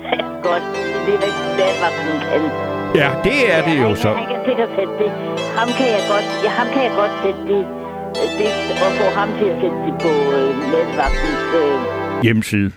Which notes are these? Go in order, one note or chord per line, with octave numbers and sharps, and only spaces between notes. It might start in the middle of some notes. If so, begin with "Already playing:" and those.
Already playing: E2
D3 E4
G3 G4
E2 G4 C5
E2
D5 G5
D3
D5
G2 C5 E5
E3
G3
G2
G2
E3
A2 A4 D5
E3
G3
A2
A2
E3
A2 C5 E5
E5
G3 D5 G5
A2 D5 G5
G3 G5 C6
A2
G3
E2
E3
G3
E2 E5 A5
E2 D5 G5
E3 C5 E5
E2
C3
G3
E2 A4 D5
E2 E4
C3 G4
G2 C5
A4
G4
E3 E4 A4
G3
G2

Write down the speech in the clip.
Godt. Det er det, hvad natvagten kan. Ja, det er ja, det jo han, så. Han kan sikkert sætte det. Ham kan jeg godt, ja, ham kan jeg godt sætte det øh, digt, og få ham til at sætte det på øh, natvagtens øh, Hjemmeside,